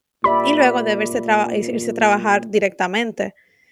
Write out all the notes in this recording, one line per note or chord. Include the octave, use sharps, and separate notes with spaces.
A#2 G4 D5 E5 B5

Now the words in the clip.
y luego debe irse, irse a trabajar directamente.